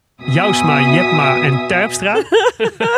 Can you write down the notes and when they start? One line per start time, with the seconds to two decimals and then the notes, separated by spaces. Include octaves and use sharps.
0.22 B2 E5 G#5 D#6 B6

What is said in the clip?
Jousma, Jepma en Terpstra.